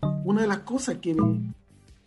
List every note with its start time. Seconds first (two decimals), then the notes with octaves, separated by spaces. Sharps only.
0.03 D3 F#3 D#5
1.19 A#2 F3 G#3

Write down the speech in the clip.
una de las cosas que,